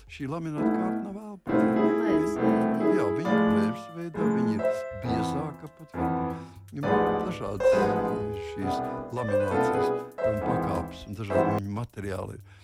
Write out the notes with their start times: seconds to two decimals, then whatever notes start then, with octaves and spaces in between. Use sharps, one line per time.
0.56 B1 B2 A3 E4
1.47 C2 B2 A3 C4 E4 F4
1.76 E4 G#4
2.06 E4 G#4
2.36 C2 B2 A3 C4 E4
2.80 E4 G#4
3.25 A2 F3 G#3 D5 F5
4.14 A2 F3 G#3
4.59 C5 E5
5.04 F2 E3 B3
5.94 F2 E3 B3
6.83 A1 G#2 F3 G#3 B3 B4 D5
7.60 C5
7.72 A1 G#2 F3 G#3 B3 G#4 B4
8.62 C2 B2 B3 D4
9.17 D5
9.28 C5
9.40 B4
9.51 C2 B2 B3 D4 F4 A4
9.73 G#4 B4
10.18 C5 E5
10.40 G#1 G#2 E3 B3
11.30 G#1 G#2 E3 B3 C5 E5